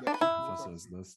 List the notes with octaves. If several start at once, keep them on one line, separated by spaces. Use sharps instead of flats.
D4
B4
E4